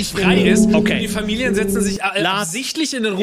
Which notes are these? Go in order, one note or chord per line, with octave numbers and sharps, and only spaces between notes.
F#3
G#3
A3
G#3
G3
G#3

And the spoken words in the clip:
frei ist. Okay. die Familien setzen sich äh, absichtlich in den Ruhe.